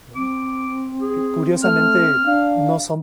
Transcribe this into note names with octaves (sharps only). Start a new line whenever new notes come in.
C4 D6
G#4
A3 F6
D4 F5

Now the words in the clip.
¿no? Que curiosamente no son